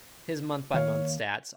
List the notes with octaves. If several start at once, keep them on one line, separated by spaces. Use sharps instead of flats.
D#3 A#3 C#5 F5